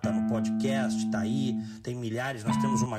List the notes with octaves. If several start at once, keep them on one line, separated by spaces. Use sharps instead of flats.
A2
C#2 A3 A5 B5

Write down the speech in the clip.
tá no podcast, tá aí, tem milhares, nós temos uma